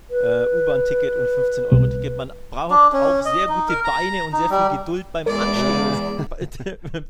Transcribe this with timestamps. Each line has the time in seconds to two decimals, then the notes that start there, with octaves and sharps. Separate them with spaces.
0.10 B4
1.72 C2
2.70 D4
2.93 C#4
3.25 D#5
3.49 D#4
3.69 A#4
3.84 A#5
4.32 D#4
4.50 G3
5.26 E2 G#3 E4 A#4 D5